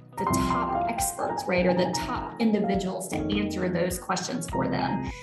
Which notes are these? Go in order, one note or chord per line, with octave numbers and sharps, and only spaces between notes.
A#5
C2 C3 F3 C4 C6
C6
G5
F5
G5
G#5
A#5
G#5
C3 F3 C4 D#4 G#5
A#5
G#5
A#5
A#5
G#5
D#5
F5
F2 D#3 A#3 D#4
C#2 C3 F3 A#5
G#5
A#5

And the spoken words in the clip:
the top experts, right, or the top individuals to answer those questions for them.